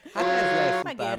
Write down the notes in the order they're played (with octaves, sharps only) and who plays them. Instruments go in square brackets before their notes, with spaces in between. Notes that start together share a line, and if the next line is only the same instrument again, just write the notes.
[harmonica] F#3 F4 C#5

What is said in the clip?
Hát ez lesz Megértem,